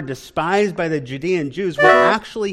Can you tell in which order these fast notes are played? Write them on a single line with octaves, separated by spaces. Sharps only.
D5 F#4 E5 B3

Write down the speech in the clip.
despised by the Judean Jews, were actually